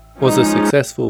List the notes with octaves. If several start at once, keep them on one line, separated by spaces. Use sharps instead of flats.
F3 G#3 C#4 D#4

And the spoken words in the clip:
was a successful